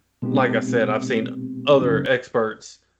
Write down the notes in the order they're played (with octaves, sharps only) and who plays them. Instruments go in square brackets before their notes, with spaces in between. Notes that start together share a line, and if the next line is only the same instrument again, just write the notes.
[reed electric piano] B2 G#3 B3 D#4 G4 [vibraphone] C4
[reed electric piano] F#2 C#3 F#3 A#3 D#4 [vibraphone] C#4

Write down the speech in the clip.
like I said, I've seen other experts